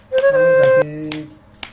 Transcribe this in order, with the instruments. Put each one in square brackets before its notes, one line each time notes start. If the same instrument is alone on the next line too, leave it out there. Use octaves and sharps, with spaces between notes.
[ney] C5
C#5
C#5
C5